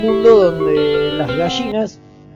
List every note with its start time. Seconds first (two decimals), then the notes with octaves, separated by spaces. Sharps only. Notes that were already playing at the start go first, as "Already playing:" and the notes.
Already playing: E4
0.08 G4
0.26 G4
0.42 C5
0.60 G4
0.77 D4 B4
0.94 B4
1.11 B4
1.28 C4 B4
1.46 F#5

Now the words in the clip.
mundo donde las gallinas,